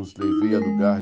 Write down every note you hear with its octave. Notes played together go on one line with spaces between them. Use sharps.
D#4
E4
A3
A#4
G#3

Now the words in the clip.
os levei a lugar